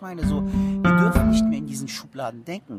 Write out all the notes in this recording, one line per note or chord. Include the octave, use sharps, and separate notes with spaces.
G3
G3
F3
A3